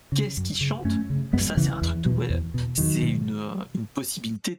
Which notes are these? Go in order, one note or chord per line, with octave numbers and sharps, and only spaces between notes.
C#3
F#2
C#3
F#2 A3 C#4
C#3
F#2 G#3 B3
C#3 E3
E2
B2
E2
B2
E2 D#3 F#3
B2